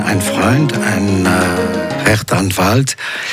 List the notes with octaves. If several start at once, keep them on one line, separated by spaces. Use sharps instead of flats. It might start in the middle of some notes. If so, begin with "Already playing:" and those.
Already playing: G#2
G#3
C#4
F4
G#2
G#3
C#4
F4
G#2
G#3
A#3
D#4
C#3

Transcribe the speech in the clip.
ein Freund, ein äh, Rechtsanwalt,